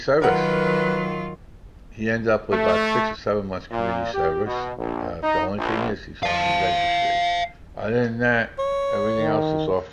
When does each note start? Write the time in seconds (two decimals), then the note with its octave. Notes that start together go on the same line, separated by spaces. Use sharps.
0.22 D#3 F#3 F4 A#4 B4 F#5
2.52 A3
3.71 A#2
4.13 G4
4.45 B2
4.77 A#1
5.23 D#4
5.58 A#1
6.23 F5 A5
8.59 C#5
9.20 D#3